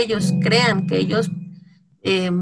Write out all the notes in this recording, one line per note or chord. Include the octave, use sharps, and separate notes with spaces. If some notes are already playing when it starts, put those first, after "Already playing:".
C#3 E3 F#3 G#3 D#7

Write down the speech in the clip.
ellos crean, que ellos eh,